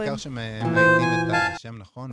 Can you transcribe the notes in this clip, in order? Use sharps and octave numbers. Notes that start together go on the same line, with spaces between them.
A#2 E3
C5
G#5
F5 G#5 A5